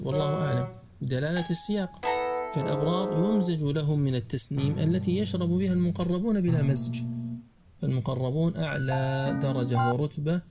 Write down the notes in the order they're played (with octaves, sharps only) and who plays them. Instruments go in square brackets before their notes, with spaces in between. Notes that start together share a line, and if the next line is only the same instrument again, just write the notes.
[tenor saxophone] F#3
[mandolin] G#5
[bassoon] B3 [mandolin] E4 A4 A#5
[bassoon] G#2
[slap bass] G2 B2 D3
B2 A3 A#3
[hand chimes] F#6
F5 A5
A3 C#4
G5 C6 F6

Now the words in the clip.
والله أعلم بدلالة السياق. فالأبرار يمزج لهم من التسنيم التي يشرب بها المقربون بلا مزج. فالمقربون أعلى درجة ورتبة